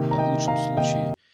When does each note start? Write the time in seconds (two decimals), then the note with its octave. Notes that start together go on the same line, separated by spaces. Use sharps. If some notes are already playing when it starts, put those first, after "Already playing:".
Already playing: C3 D#3 A#3
0.11 A#5
0.18 D#5 G5
0.48 F5 A#5
0.77 C3 D#3 A#3 D#5 G5